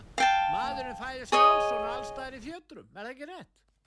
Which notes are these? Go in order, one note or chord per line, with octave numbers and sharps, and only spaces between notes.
F5 G5 A5
G#4 C#5 D#5